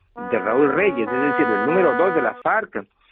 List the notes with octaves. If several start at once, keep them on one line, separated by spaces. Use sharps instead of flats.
B3
C#4
B3
B3